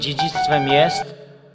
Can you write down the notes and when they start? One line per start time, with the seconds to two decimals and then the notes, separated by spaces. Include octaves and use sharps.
0.19 G5
0.35 F#5
0.52 G5
0.69 F#5